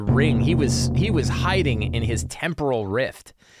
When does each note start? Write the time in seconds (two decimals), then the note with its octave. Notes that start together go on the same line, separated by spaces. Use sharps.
0.07 E1 C3 A#3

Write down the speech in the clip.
ring. He was he was hiding in his temporal rift.